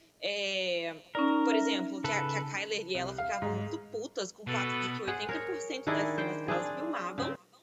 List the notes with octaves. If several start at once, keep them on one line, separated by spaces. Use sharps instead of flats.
C#4 D#4 A#4 D5
E5
C#3 A4 B4
C2
F5
G#2
B2 A4 B4
G#4 C5 F#5
A#4 C#5
D#3 D4 E4 G#4
C5 G5
C4 D4 G#4
C#3 C4